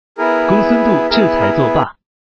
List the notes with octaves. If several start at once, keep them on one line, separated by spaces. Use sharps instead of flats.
B3 E4 G#4 A#4
B3 E4 G#4 A#4
A#4